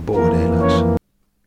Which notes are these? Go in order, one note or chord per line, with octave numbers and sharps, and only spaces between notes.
F2 E3 A#3 A#4
C#4 C#5